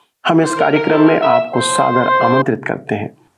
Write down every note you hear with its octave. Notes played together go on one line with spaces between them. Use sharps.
C3 E3 A3
C5
A#4
A#4
F3 C4 E4 A4
A#4
E5
A2 F3 C4 C5
A2 E3 G3 C4 F4